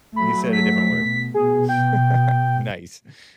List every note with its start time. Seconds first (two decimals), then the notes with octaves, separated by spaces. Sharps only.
0.16 F#3 A3 B5
0.53 B6
0.92 B2
1.34 B2 G#4
1.69 G5